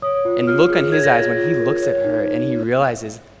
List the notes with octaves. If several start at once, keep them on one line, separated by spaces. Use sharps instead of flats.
C#5 D#6
F4
F4 F6
G#4
C#5 G#6
A#6
F4 G#6
F4
A#4
C#5
D#4
D#4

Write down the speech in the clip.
and look on his eyes when he looks at her and he realizes